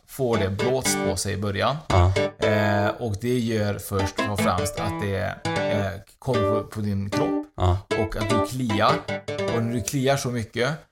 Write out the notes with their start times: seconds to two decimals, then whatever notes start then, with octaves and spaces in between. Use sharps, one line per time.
0.33 E3 A3
0.59 D3 G3
0.85 D3 G3
1.90 D3
2.16 D3 G3
2.42 E4 A4
3.99 D4 G4
4.18 C4 E4
4.38 E3 A3
4.58 D3
4.77 E3
5.45 E3
5.56 D3 G3
6.34 D4 G4
7.12 D4 G4
7.91 E4 A4
8.21 E4
8.30 D4 G4
8.69 C4 E4
8.89 D3 G3
9.08 D3 G3
9.28 D3
9.38 G3
9.48 E3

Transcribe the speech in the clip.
får det blåst på sig i början. Ja. Eh, och det gör först och främst att det eh, kommer på, på din kropp Ja. och att du kliar. Och när du kliar så mycket